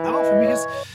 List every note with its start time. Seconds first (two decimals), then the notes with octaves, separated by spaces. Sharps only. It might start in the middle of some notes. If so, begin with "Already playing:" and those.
Already playing: E3
0.13 D#5
0.44 C#5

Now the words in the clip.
aber auch für mich ist,